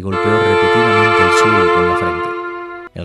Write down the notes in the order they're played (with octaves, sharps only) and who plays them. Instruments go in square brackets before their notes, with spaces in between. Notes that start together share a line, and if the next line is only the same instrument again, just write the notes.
[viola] F4 [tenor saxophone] A4 [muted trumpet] D5